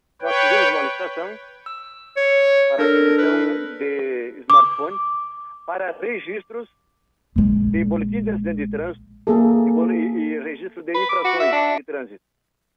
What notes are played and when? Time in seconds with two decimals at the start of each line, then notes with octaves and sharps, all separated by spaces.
0.22 B4 C#5 G5
1.66 E6
2.17 C#5
2.79 D4 A4 A#4
3.18 B4
4.50 D6
7.36 A#1 G#3
9.27 A#3 G#4 A4
10.94 B4
11.09 D6
11.25 F#4
11.40 E5
11.52 D4